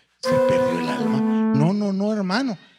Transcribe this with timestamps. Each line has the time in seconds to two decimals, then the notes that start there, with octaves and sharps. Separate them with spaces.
0.25 B3 C5
0.99 A3